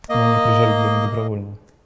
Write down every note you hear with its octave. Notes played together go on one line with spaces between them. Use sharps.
A#3 D#5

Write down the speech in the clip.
Но они приезжали туда не добровольно.